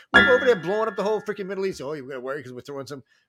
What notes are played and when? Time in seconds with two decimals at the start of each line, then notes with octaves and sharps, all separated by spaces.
0.14 F6 G#6 A6 B6